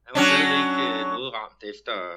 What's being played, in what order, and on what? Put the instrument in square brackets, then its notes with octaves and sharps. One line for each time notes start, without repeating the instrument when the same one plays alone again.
[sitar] F#3 C#4 D4